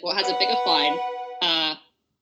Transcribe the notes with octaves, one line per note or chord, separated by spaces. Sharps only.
B4 F#5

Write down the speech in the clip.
What has a bigger fine? Uh,